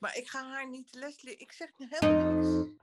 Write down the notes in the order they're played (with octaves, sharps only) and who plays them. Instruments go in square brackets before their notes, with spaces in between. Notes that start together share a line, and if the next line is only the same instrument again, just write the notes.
[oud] F2 D#4